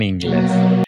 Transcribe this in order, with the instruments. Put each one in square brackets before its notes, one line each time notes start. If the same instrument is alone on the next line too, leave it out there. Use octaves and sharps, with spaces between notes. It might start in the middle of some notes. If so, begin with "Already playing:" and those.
[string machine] B2 F#3 A#3 F#4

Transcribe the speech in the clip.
inglés.